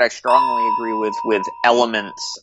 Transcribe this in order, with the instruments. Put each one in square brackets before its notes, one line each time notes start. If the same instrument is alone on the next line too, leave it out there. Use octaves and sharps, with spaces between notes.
[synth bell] A#5 B5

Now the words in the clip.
I strongly agree with with elements